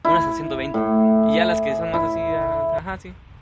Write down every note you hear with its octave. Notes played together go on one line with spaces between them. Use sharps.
E4
A2
E4